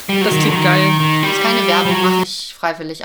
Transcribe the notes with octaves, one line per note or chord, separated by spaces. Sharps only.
G3
F#3
D#3
D3
F#3
D#3
D#3
G3
G3
F#3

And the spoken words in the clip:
Das klingt geil. Ist keine Werbung, mache ich freiwillig.